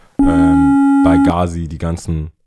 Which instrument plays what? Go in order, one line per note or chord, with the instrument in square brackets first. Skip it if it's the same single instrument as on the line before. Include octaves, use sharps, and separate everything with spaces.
[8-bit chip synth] C#4